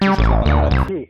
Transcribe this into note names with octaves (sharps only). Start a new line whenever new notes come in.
G3
A1
D2
C2